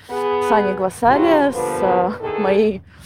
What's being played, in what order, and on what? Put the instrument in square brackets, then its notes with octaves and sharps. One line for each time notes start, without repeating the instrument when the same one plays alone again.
[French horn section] B3 G#4
F#3 G#3 B3 C#4 F4 G4
D3 F3 G3 A#3 B3
E2 D#3 G#4 A4